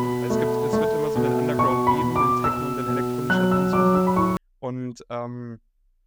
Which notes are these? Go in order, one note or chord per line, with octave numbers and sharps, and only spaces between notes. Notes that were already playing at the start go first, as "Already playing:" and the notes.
Already playing: B2 B5
A3
A3
B2
B2 C#6
B5
B2
D6
B2 E6
B2
F#3 F#6
E6
F#3 D6
E6
B5
A2 C#6